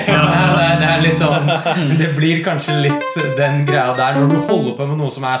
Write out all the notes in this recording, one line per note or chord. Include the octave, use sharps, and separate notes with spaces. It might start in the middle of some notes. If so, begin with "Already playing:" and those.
E2 D3
F4
D4
C5
C5
A5
F#4
A#6
C#3
D4
A3